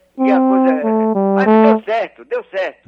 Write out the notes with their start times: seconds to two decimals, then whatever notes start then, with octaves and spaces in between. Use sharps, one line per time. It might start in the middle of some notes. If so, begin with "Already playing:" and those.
0.20 C4
0.83 A3
1.15 G3
1.46 A3